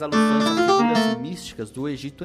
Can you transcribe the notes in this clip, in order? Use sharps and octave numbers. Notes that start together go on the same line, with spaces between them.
A3 D4
D4
E4
F4
G4
A#3
A3